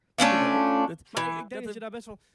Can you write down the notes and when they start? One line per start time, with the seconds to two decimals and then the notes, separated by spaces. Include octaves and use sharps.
0.18 A3 C#4 D4 F4
1.17 E3